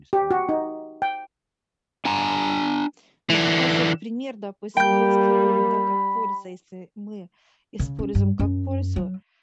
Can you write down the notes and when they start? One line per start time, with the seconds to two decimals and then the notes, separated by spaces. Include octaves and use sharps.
0.13 G4
0.31 F#4
0.49 D#4
1.02 G5
2.05 D4 G#5 A#5
3.30 D3 E3
4.77 G3 A#3 G5 B5 G6
7.79 C#3
7.99 C#4
8.15 G2
8.39 F#2
8.96 F#3